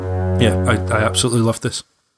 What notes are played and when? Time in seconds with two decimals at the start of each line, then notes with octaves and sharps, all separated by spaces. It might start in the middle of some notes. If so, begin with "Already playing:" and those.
Already playing: F#2